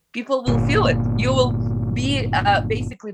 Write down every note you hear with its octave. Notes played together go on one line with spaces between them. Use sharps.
G1 A#2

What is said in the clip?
People will feel it. You will be uh, basically